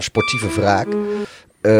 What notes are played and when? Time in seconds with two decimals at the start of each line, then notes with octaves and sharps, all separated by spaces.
0.17 D6
0.46 E4
0.84 G#3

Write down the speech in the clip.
sportieve wraak.